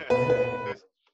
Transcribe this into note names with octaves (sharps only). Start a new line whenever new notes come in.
B2 B4
B4